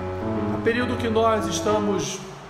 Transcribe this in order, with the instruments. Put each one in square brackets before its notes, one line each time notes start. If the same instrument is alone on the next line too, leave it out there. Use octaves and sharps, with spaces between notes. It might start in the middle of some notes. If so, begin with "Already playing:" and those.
Already playing: [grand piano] F#2 F#3
A2 A3
G#2 G#3
F#2 F#3
E3
G#2 G#3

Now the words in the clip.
há período que nós estamos